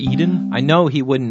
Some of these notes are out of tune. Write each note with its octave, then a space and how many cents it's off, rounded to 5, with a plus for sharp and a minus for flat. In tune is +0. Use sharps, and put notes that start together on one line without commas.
G3 +15 C4 -10